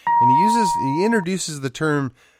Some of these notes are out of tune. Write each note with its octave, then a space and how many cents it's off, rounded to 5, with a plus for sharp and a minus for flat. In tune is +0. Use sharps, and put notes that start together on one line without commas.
A#5 +20